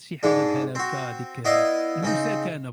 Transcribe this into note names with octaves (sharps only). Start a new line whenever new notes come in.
G#2 G#3 D4
C4 F#4
B3 E4 D5 D#5 F5
C#3 C4 D#4